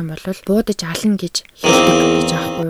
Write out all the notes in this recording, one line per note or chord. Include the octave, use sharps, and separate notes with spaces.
E2 D#3 A#3 C4